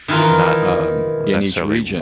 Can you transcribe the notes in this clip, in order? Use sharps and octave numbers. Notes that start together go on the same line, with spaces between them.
D#3 E3 E4 F4 A#4